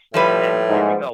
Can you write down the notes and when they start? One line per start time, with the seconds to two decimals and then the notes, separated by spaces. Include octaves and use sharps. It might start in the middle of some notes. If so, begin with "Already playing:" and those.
0.14 A2 F3 G3 B4
0.68 G#2